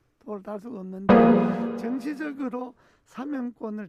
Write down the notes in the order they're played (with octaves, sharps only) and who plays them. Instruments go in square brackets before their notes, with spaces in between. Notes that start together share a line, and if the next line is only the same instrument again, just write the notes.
[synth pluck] F3 G3 A#3 B3 G#4